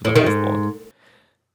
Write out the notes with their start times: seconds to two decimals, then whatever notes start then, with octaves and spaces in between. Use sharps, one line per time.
0.05 A2
0.16 D#3
0.26 G#2